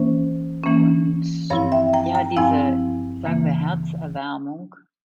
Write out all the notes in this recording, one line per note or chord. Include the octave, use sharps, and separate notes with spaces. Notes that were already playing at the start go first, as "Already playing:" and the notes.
Already playing: E3 A#3 C#4 C5
E3 A#3 C#4
G2 F3 C4 E4 C#5 F5
E5 G5
G5 A#5
G5 A#5
G2 F3 C4 E4 F5 G#5
C#3 E3 A#3